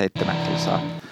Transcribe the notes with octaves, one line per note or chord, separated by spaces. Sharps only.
E3 D4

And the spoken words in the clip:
kilsaa.